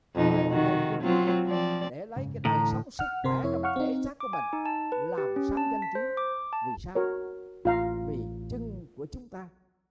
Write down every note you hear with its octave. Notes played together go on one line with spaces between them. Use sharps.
F2 B2 D#4
C3 D#3 F#4
F#3 C4 F4
F3 C4 D5
F#1 G#2 C#3
A2 D3 E3 A#5
F#5 F6
G1 C3 C4 A#4 C6
F2 E4 C#5
F5 F#5 C#6 F6
C4 D#4
D6
G#5
D#4
A5
B4
G4
C#4
A5
B6
C5
D6
A5
F#4 A#4 C#5
A1 F4 F5 A#5